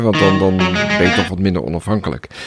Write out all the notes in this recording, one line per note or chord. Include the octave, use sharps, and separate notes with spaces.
D#3
F#3
G#3
G#3
A#3
B3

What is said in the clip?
Want dan, dan ben je toch wat minder onafhankelijk.